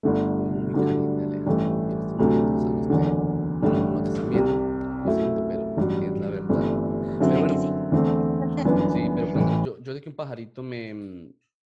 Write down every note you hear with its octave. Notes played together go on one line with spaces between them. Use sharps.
G1 G2 D3 A3
G2 D3 F#3 A3 D4
A1 G2 E3 A3
D2 C3 F#3 A3 D4
F#1 E2 D3
A1 G2 D3 A3
C2 C3 G3
F#2 F#3 A3 E4
A1 G2 F#3
G1 G2 E3 A3 C4
F#2 D3 F#3 C4 E4
E2 D3 A3 C4
G1 F#2 E3 B3 D4
A1 A2 E3